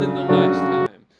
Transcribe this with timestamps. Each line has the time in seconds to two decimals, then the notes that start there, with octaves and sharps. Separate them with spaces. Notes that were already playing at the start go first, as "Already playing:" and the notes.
Already playing: C#3 F#3 A3 D4
0.29 C#3 F#3 A3 D4 F#4